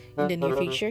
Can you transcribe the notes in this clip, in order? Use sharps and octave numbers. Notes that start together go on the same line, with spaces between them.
D3
C#3
C3
C#3
C3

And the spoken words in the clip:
in the near future.